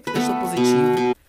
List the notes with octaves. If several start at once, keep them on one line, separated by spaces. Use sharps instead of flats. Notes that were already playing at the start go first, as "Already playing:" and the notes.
B4
A3 B3 A4
B2
B2